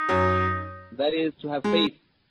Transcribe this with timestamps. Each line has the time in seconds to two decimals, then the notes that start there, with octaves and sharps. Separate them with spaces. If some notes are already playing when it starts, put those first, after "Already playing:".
Already playing: D#4
0.09 F#2 F#3
1.64 G#3